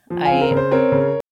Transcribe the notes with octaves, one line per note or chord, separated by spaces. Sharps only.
F3
F5 G#5
C4
A#4
C#3
C5
C4 A#4 C#5
C#3